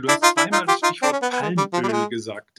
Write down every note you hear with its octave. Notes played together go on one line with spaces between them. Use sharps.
D4 E4
D#4 F4
D4 E4
D#4 F4
F4 G4
D#4 F4
C4 D4
C#4
B3
B3
G#3
G3
F3
G3
A3
G#3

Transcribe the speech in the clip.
Du hast zweimal das Stichwort Palmöl gesagt.